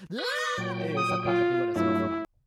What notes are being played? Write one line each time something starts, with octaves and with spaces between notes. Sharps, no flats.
B4 C#6 D#6
A#2 F#3 G5
D#6
F4
G2 F#3 A3 E4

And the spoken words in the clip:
Ah et ça part. Et voilà, ça m'a fait marrer.